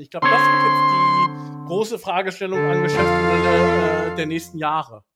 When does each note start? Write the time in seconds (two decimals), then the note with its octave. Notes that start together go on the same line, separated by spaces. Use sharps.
0.22 D3 C4 C#5 C6
2.54 D3 A4
2.93 F2 F4 F5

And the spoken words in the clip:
Ich glaube, das wird jetzt die große Fragestellung an Geschäftsmodelle äh, der nächsten Jahre.